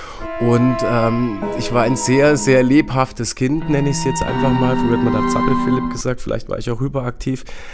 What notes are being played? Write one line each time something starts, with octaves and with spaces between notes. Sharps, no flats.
E4 F4 E5
G#3 B4 A#5
E3 A#5
E3 G3 B3 F#4
C6